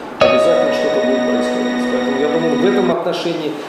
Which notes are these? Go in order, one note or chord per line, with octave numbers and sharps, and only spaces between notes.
B3 C#5 D#5 A#6